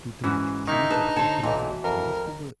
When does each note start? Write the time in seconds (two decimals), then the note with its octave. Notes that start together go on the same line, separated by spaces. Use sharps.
0.24 G#2 E3 C#4 F#4
0.68 D#3 A#3 D#4 E4
0.90 D4 G#4 B4 A5
1.16 D3 C5 C#5 A5
1.43 B1 A#2 E3 F#4
1.84 F2 A#4